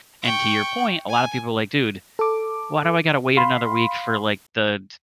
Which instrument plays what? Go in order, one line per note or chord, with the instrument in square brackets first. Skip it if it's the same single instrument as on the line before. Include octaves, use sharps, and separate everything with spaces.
[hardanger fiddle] G5 C#6
G#5
[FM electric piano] A4 D6
F5 B5 C6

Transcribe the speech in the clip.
and to your point, a lot of people are like, dude, why do I gotta wait another week for like the